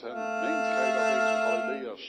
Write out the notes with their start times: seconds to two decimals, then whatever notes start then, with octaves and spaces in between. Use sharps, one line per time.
0.09 A3 F5